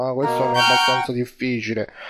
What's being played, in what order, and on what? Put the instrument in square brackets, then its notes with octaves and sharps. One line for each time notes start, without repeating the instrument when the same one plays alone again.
[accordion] B2 A#3 [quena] A#5
[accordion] F#5 G5 C#6 [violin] F6 G6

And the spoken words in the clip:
ah questo non è abbastanza difficile